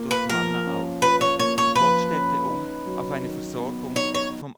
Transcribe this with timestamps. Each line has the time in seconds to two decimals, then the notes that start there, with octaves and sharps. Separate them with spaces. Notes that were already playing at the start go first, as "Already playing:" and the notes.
Already playing: A#3 F4
0.11 B4
0.29 F3 A#4
0.66 C#4
1.02 F4 B4
1.21 C#5
1.39 A#3 C#5
1.58 C#5
1.75 F3 B4
2.12 C#4
2.49 D#4
2.86 F#3
3.22 D#3
3.59 B3
3.95 D#4 C#5
4.14 C#5